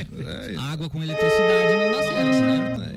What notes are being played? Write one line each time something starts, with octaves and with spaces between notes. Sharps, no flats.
G#4 A4 D#5
C4